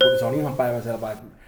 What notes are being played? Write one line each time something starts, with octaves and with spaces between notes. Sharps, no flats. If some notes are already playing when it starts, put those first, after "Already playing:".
C5